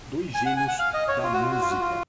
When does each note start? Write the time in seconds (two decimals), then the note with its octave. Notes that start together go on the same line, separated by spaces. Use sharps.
0.35 G#5
0.46 F#5
0.57 G#5
0.68 F#5
0.79 F5
0.94 D#5
1.08 C#5
1.23 F4
1.33 F#4
1.42 F4
1.51 F#4
1.61 F4
1.71 F#4
1.81 F4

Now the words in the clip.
Dois gênios da música.